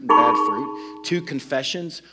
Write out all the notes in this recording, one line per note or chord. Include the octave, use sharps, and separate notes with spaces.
D#4 G#4 A5 B5 C#6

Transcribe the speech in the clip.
and bad fruit, two confessions,